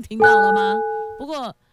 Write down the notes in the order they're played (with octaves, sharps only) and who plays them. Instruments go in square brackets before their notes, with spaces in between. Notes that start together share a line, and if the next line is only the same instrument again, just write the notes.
[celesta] A4 G#5 F#6